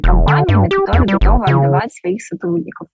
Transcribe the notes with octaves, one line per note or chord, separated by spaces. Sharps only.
E1
D3
G2
G4
E2
G3
G1
C#3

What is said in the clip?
компаниями, которые готовы отдавать своих сотрудников.